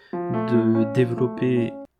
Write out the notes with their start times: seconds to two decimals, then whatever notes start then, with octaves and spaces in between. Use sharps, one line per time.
0.13 F3
0.34 A3
0.54 A2
0.75 C#4
0.96 F3
1.17 A3
1.37 A2
1.57 C#4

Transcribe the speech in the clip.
de développer